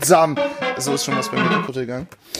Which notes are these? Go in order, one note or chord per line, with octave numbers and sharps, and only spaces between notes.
C#4
B3
A#3
G#3
G3
E3
G3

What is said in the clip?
Sam! So ist schon was bei mir kaputt gegangen.